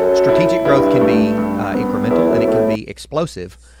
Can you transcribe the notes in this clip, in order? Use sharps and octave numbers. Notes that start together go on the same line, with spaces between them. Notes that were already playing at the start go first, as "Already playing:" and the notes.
Already playing: F#2 A4
E4
G2 E4
A3
G2
B3
E2 E4
F#2
A2 A3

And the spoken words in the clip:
Strategic growth can be uh, incremental and it can be explosive.